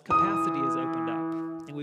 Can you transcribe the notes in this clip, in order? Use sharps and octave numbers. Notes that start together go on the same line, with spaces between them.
E3 D#6